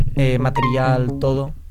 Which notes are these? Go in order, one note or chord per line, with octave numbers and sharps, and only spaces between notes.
C#3
C#3
A#5
C#3 C6
C#3
C#3